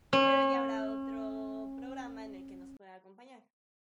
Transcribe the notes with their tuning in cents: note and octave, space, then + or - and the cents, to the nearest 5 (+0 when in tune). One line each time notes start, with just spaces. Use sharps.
C#4 -35